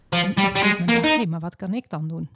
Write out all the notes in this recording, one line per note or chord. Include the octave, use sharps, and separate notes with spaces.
F3
G3
G3
G#3
A#3
D#4